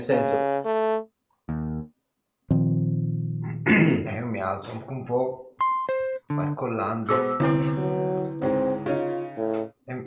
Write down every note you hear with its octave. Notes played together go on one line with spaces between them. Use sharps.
C#3
A3
D#2
A#2 D#3 F3 C4
C6
C5
D3
B2 G#3 B3 C5 D6 E6
C2 D3 C4 E4 B4
F#3
C#2 G#2 G#3 C4
C#3 C#4 D#4 F4
A2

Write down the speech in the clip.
senso... E io mi alzo un, un po' barcollando e,